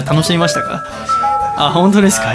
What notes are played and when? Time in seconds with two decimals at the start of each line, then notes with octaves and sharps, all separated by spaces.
0.08 E5
0.26 G#4
0.41 D5
0.54 E6
1.09 E6
1.23 G#5
1.70 F#4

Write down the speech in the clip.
楽しみましたか？あ本当ですか？